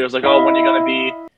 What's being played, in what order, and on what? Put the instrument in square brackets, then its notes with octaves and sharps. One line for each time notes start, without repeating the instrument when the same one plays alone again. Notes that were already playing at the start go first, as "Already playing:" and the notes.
[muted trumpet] E4 [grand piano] D#5 F5 B5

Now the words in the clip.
It was like, oh, when are you going to be